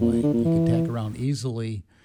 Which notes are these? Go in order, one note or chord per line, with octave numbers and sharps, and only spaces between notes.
A#2
A#2
D3
A#2
E3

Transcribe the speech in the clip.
way. You could tack around easily.